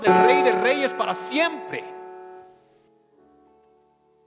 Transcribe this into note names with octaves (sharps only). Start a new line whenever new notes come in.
F#3 F#4 A4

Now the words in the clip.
del rey de reyes para siempre.